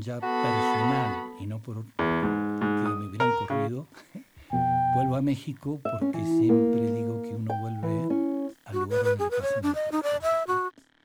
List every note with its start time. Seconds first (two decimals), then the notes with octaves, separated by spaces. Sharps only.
0.23 B3 F#4 A4 B5
1.99 E2
2.23 G#2
2.61 G#2
2.86 D#6
3.20 A#4
3.50 C#3
4.53 F2 B2 G5
5.85 E5
6.01 C#4
6.14 E3
6.49 A#3
7.50 G5
7.83 E3
8.10 C#4
8.73 F#4
8.90 B4
9.04 B4
9.19 G#4
9.31 B4
9.42 C#5
9.63 D4
9.75 D#5
9.92 D#4
10.03 D5
10.22 E5
10.47 F#4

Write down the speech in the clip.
ya personal y no por que me hubieran corrido, vuelvo a México porque siempre digo que uno vuelve al lugar donde le pasan las mejores cosas. ¿no?